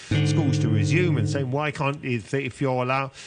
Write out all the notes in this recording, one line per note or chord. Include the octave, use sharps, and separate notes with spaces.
G#2 D3